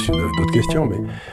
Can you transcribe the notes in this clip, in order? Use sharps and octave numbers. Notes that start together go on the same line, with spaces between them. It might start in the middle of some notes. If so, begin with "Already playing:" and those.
Already playing: A2 D6
E3 C6
A2
E3 B5
A2 B5
E3
A2
A2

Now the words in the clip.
si vous avez d'autres questions, mais